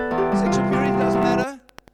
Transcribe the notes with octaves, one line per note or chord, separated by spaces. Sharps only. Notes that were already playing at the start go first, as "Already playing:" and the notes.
Already playing: B3 A4 B4 D5
E2
G4
G3
F4
C3
C3 G4
E2
E4
E2
E4